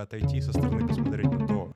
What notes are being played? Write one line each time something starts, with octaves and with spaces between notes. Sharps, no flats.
E2 C#3
E2 C#3 B3 C#4
A3
A#3
D2 C#3 A3
A#3
C#4
D2 C#3 C4
A#3
A3
G#3